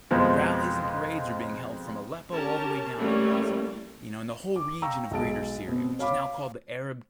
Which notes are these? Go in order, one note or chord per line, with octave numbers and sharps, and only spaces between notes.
F2 B2 F3 G#3
C#4 G4 A#4 A5
E3 G3 A3 A#3 C#4
D6
F5 G5 A#5 C#6 E6
B1 G#3 A5 D7
B2 C4
C#5 F5 B5 D6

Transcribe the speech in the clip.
Rallies and parades are being held from Aleppo all the way down to Gaza, you know, in the whole region of Greater Syria, which is now called the Arab